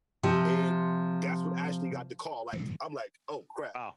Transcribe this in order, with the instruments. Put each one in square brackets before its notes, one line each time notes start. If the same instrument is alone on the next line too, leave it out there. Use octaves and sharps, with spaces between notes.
[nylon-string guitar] C3 F3 G4